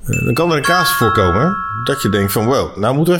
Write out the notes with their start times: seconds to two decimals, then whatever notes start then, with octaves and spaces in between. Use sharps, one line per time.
0.13 E7
0.64 C#6 F6 G#6 G7
1.02 E6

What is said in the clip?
Eh, dan kan er een casus voorkomen dat je denkt van, wow, nou moeten we